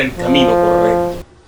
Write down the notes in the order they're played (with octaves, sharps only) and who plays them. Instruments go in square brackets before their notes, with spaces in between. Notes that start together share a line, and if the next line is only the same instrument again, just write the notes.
[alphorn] F3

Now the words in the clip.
el camino correcto.